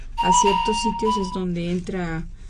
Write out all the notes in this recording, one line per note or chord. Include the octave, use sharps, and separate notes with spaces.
A#5
B5
A#5
B5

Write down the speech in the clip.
a ciertos sitios es donde entra